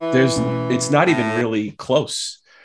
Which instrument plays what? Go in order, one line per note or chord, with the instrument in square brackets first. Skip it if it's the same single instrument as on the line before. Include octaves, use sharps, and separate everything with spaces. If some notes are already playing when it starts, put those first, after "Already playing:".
Already playing: [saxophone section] E3
[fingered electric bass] B2 A3 C#4
[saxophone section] A2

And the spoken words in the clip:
There's it's not even really close